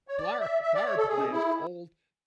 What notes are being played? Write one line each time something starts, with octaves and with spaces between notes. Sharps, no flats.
C#5
D5
E5
E5
D5
C#5
A4
G#4
E4